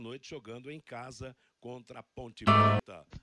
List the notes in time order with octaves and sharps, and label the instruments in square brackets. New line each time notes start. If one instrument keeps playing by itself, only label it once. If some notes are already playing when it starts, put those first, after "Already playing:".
[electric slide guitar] G#2 [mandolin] A3 D5